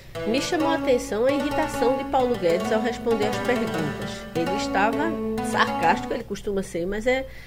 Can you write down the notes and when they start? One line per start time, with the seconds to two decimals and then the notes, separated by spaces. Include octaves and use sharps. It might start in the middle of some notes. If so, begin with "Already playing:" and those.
0.15 E3
0.38 D4
0.60 C#4
1.29 C#4
1.40 D4
1.51 C#4
1.62 D4
1.74 C#4
2.20 B3
2.34 G3
2.50 A3
2.60 C#4
2.65 B3
3.11 C#4
3.22 B3
3.33 G3
3.45 G3
3.56 A3
3.67 G3
3.74 F#3
3.78 G3
4.02 G3
4.35 B3
4.46 C#4
4.93 A3
5.38 B3
5.53 B3
5.67 C#4
5.83 B3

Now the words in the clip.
Me chamou a atenção a irritação de Paulo Guedes ao responder as perguntas. Ele estava sarcástico, ele costuma ser, mas é